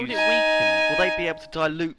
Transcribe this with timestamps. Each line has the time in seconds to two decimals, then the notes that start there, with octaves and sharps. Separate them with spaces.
0.12 D#4 G#5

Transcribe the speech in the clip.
use. would it weaken it? well, they'd be able to dilute.